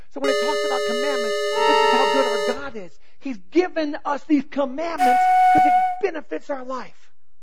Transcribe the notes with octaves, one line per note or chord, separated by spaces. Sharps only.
G#4 D5
A4 A#5
F#5